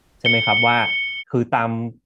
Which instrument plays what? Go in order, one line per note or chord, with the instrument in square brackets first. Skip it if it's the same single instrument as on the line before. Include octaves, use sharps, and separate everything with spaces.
[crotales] C#7 G7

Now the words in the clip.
ใช่ไหมครับว่าคือตาม